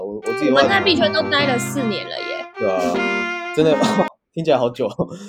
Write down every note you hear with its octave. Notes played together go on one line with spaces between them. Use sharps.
G4
G2 A#2 F4
G#2
G2
A#2
G#2 G4
G2 A#2
G#2 C3 F4
F4
F4
G4
C4
G3 A#3 F4
C#4
G#3 C4 D#4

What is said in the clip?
我我自己我们，在币圈都待了四年了耶。对啊？真的听起来好久？